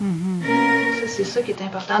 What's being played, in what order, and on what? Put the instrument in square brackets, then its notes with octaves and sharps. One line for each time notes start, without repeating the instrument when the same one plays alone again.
[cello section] B2 A#3 C#4 A#4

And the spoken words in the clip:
Mm-hmm. Ça, c'est ça qui est important.